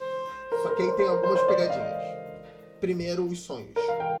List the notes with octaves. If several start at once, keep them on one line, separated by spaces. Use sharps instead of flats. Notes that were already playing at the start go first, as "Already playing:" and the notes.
Already playing: C5
A#4
A#4
A#4
C5
C5
A#4
C5
C5
D5
D#5
F5
D#5
A#4
F5
G5